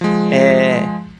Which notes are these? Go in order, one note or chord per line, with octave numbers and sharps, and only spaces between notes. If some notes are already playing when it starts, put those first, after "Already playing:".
F3 G#3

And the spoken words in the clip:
É,